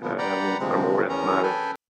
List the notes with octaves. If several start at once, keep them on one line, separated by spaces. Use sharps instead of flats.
A#2 F3 B3
B4 D5 F#5 G5 A#5
D2 C3 F3 G#3 C4
E2 B3 C#4 A#4 A#5
A4 B4 G5 G#5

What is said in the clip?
Jag eh, minns om året när